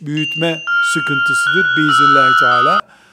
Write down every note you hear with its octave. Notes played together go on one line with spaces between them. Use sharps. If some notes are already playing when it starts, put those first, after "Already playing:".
F7
F6
F#6
E6
F6
D#6